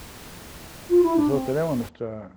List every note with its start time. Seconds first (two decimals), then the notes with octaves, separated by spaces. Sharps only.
0.89 F4
1.03 E4
1.16 D4
1.31 C4